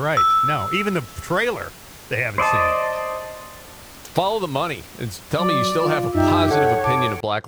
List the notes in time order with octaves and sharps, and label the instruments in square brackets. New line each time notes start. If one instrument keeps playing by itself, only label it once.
[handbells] E6
[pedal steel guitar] C5 D5 D#5 A5
[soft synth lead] F#3 [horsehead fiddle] D5
[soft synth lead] F4
[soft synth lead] F#2 [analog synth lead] D#4 [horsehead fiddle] G4 E5
[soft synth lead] A4 [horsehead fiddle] C#5 [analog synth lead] F#5
[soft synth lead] A5 [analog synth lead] D6